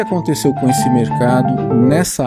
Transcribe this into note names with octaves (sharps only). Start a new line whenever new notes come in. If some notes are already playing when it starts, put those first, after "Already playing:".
Already playing: A3 A5
A2 A#5
A2 A5
D3 G5
D3 F5
G5
A3 A5
D3
D3 A5
G3 G5
A3 F5
A2 G4
A4
A2 C5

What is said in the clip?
aconteceu com esse mercado nessa